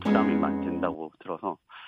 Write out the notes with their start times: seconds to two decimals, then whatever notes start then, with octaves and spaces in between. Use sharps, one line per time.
0.05 F2 G#3 B3 C#4